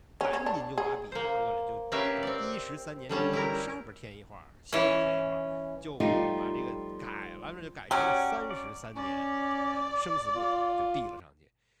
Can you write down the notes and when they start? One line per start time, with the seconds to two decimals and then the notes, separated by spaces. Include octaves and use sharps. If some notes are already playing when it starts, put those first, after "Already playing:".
0.21 C#4
0.33 C#4
0.46 D4
0.78 G#4
1.12 A#3 C5
1.92 C#4 G4 A#4 B4 E5 F5
2.23 C4 D5
3.09 D3 G3 C#4 A5
3.33 E4 G4 A#4
4.73 E3 C#4
6.00 F3 G3 A3 D#4 F4 G4
7.91 F#3 C#4 G4 D5 F#5
8.51 D5
8.96 C#4 D5
10.35 F4